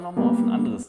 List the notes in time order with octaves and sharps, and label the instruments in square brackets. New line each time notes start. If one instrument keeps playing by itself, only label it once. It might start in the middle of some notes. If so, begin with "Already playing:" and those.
[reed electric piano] G3 A#3 B3